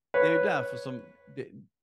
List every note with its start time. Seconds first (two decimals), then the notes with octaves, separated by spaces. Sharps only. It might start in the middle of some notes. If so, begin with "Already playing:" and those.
0.14 B4 C#5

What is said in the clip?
Det är ju därför som det,